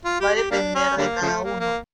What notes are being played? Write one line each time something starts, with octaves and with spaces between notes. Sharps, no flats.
F4
G4
G4
G3 A#3 D4
C#4
D3 G3 A#3
C#3 F3 A3
A#3
A#3